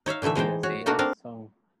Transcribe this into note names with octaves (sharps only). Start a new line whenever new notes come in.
D#4 C#5 E5 F5
A#2 D3 E3 A3 E5
E3 G#3 D#4 C5 G5
F#4 C#5
A3 A#3 D4 D#4 F#4 A#4
C4 D4 A#4 F5